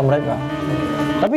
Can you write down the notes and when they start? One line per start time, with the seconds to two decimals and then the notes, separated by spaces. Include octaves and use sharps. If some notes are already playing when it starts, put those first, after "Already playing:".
Already playing: E4
0.10 D4
0.40 D4
0.49 D#4
0.60 D4
0.70 D#4
0.80 D4
0.89 D#4
0.99 D4
1.10 D#4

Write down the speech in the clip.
mereka tapi